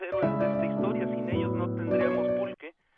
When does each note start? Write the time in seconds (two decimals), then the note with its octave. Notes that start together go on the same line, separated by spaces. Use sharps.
0.12 D5
0.22 C#3 G#3 C#4 E4 E5
0.41 D5
0.53 D5
0.59 E5
0.77 B2 A3 D4
1.32 A2 F#3 B3 E4
1.87 B2 F#3 B3 D4 D5
2.01 C#5
2.14 D5
2.28 D5